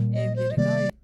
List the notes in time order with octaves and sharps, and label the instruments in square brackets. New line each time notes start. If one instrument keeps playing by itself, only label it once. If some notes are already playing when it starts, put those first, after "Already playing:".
Already playing: [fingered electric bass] A#2 G3 A#3
[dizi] D#5
C5
D#5
[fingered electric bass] C3 D#3 G3 A#3 [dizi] D5